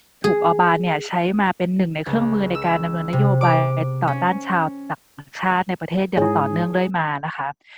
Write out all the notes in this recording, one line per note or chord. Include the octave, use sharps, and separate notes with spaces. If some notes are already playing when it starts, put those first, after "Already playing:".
G#4
C#2
E6
C3
D6
C#4
G#2 E4 G#4 C#5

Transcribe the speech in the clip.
ถูกออบานเนี่ยใช้มาเป็นหนึ่งในเครื่องมือในการดำเนินนโยบายต่อต้านชาวต่างชาติในประเทศอย่างต่อเนื่องเรื่อยมานะคะ